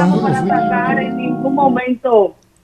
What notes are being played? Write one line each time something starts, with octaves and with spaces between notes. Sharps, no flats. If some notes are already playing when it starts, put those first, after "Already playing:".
Already playing: D#3 F#5
F#3 A3
D#3 F5
F#3 A3
D#3
F#3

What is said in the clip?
llegamos para atacar en ningún momento